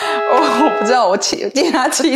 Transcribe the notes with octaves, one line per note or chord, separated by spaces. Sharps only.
G#4 E5